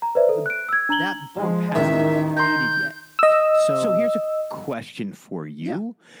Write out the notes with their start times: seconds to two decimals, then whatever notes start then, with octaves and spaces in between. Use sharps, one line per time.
0.02 A#5
0.15 B4 C5 D5 E5
0.29 A4
0.46 F#6 D7
0.69 E6 G#6
0.89 D4 A#5 G#6 F#7 G7
1.36 F3 G#3
1.75 A1 D#2 D#3 E5
2.37 A#5 C6 G6
3.19 D#5 E6